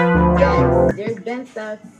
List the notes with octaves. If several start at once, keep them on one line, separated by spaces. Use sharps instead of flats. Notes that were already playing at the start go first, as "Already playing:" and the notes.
Already playing: F3 B4
D2
F3
C3